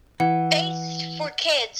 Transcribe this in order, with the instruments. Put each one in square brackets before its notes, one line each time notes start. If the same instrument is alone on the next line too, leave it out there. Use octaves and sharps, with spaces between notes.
[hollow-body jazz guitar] E3 [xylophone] F#5